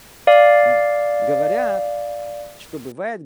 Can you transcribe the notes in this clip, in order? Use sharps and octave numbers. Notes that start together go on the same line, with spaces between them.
D5 F5